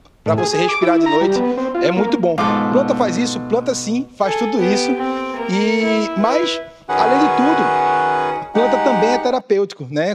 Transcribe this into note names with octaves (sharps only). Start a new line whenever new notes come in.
A2
G#4
G#4
D6
E4
A#5
G3
B3
C4
F4
A#3
G#2 B2 F4 A4 D6
G#4 A4
B3 G4
C4
A#3 A#4
E4
E4 B4
D#3 C#4 F#4 G#4 B4 F#5
G#3 D#4 G4 F#5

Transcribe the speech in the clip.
para você respirar de noite. É muito bom. Planta faz isso, planta sim, faz tudo isso. E mas além de tudo, planta também é terapêutico, né?